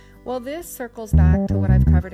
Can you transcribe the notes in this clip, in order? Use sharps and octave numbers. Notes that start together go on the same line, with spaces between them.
D#2
G3
G2
C2
D#2